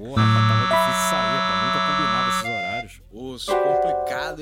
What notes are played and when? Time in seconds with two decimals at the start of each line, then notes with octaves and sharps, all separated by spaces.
0.17 A2 F#3 D6 E6
0.71 E5 B5
2.44 F5
3.48 F#4 G4 B4 C5 D5